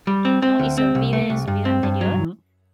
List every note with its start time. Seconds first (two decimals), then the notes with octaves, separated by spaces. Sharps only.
0.07 G3
0.25 C4
0.42 C4
0.59 D2
0.78 C4
0.95 C2
1.13 A3
1.30 C2
1.47 G2
1.65 C4
1.83 G2
2.01 F#3